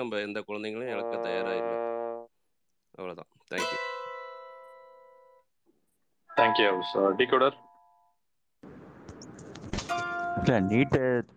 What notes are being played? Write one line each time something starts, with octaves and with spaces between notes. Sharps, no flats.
A#2
B4 C5 E5
F5 A5 B5 G#6
F4 F5 D6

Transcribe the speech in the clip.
நம்ம எந்த குழந்தைங்களையும் இழக்க தயாராக இல்லை. அவ்வளோதான் தேங்க்யூ தேங்க்யூ டிகோடர் இல்லை நீட்டு